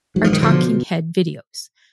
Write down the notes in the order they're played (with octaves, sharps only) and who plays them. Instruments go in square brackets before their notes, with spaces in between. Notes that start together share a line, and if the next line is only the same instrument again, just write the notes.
[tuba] G#2 [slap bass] F#3
[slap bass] F3
D#3
[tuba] B2 [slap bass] D3 F3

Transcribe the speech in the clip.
are talking head videos.